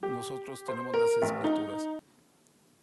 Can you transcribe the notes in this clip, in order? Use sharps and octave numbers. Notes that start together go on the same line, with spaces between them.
G4
C5
A#4
A1
D#4